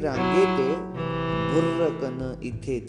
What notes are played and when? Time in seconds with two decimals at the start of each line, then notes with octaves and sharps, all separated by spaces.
0.14 F#3 E4
0.93 C3 E3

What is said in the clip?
रांगेत भुर्रकन इथे